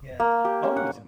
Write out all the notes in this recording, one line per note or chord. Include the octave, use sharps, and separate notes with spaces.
A#3
G4
C#4
F#5